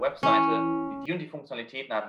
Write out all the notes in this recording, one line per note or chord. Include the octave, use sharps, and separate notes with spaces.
E3 C#4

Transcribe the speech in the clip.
Webseite, die die und die Funktionalitäten hat.